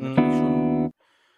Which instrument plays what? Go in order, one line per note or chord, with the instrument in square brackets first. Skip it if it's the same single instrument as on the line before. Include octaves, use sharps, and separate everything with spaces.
[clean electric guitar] D#2 B3 D4 E4 F#4